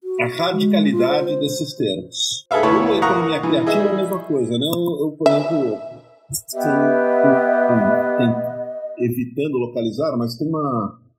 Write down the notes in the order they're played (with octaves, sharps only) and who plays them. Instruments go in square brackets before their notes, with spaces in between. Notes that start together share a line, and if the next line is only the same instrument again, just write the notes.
[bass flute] F#4
G#3
F4
C5
[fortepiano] G#4 A4 B4 E5 F5
D2 E4 B4 C#5 A5
A#4 F5 F#5 A#5 C#6 D#6
E3 D#4
G#4 D#5 E5
G3
[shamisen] E5
[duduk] B3 [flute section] G4 B4 E5 [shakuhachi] D#5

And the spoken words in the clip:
a radicalidade desses termos. Ou economia criativa, a mesma coisa. Né? Eu, eu por exemplo, sem, tem, evitando localizar, mas tem uma,